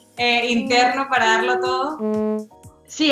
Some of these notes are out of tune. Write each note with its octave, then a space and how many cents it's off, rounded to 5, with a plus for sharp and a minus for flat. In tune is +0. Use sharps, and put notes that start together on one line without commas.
C4 +40
F#4 +0
A3 -45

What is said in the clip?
eh, interno para darlo todo? Sí,